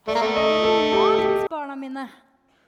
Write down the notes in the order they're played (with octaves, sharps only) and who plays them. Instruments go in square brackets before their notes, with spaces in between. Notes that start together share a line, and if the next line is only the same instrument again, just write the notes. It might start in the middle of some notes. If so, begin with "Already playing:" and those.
[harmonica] A3 [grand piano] D5
[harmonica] A#3
A3
[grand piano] D#5
A4
G4
G4